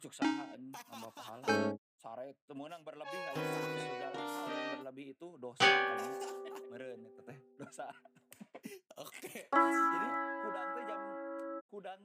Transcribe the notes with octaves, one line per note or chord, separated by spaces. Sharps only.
C#4 D#4
G#2 A3 C#4 A4 G#5 G6
C#5 G#5
D#3 C4 C#4 F#4 B4
D5 F#5
D4 A#4 F5
C4 G4 D#5
B3 C4 G4 C#5 D5 G#5
C#4 E4